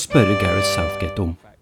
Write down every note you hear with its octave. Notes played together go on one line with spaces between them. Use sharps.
G2 D5